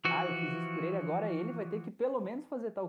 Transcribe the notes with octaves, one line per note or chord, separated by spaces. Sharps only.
E3 F3 F#4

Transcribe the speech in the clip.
Ah, eu fiz isso por ele, agora ele vai ter que pelo menos fazer tal